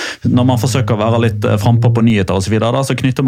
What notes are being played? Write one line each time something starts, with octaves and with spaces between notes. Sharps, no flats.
G#2
A#2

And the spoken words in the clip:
Når man forsøker å være litt eh, frampå på nyheter og så, videre, så knytter